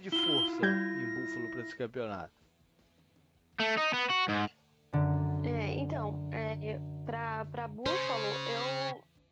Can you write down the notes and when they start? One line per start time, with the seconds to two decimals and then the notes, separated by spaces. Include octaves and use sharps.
0.12 E4 F4 G7
0.63 G3 G6 G#6 A#6
3.60 A3
3.78 D#4
3.94 B3
4.10 F#4
4.29 G#2
4.93 F#2 D3
7.86 C#3 C#4 C5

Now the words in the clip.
de força em Buffalo para esse campeonato? É, então, é, para Buffalo, eu.